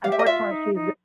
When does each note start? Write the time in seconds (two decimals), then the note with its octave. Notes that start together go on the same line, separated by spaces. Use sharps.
0.04 G4 F5
0.12 E5
0.19 D#5
0.26 F4 E5
0.51 D#4
0.75 D#4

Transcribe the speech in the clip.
Unfortunately, she's